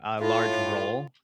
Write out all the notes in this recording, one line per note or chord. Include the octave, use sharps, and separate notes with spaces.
A2 F4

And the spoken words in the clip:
a large role